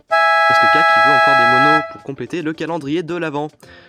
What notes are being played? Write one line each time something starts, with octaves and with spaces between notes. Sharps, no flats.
E5 G#5